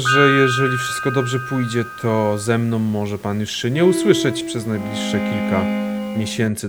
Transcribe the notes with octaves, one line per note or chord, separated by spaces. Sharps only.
D#6 F#6 G6 D#7 F7
E4
G#3 C4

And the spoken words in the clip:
że jeżeli wszystko dobrze pójdzie, to ze mną może pan już się nie usłyszeć przez najbliższe kilka miesięcy